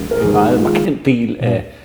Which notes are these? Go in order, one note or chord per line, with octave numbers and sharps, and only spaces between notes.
A#4
D#2 D#3 G#3 G#4
D#3 G#3 F4